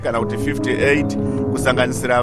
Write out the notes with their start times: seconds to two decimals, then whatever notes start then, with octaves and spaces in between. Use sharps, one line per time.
0.18 A2 G#3
0.38 C#3
0.57 D#4
0.77 E2
0.96 G#2 C#4
1.17 G#3
1.26 C3
1.36 A2 G#4
1.56 E3
1.76 A3